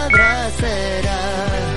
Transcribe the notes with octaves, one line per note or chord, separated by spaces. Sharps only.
F6 B6 C#7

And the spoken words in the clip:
drecera.